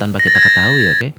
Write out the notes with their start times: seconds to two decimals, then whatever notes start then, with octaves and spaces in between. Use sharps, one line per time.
0.19 A#6
0.27 A6
0.35 G#6
0.43 A6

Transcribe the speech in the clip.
tanpa kita ketahui, oke? Okay?